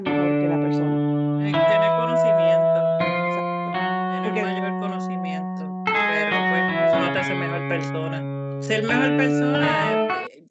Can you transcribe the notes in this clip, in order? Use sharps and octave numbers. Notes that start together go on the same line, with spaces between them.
D3 D4
E3 E4
F3 F4
F#3 F#4
A4
G#3 G#4
F#3 F#4
E3 E4
C#3 C#4
C#3 C#4
D3 D4
D4
D#3 D#4
A3 A4
F#4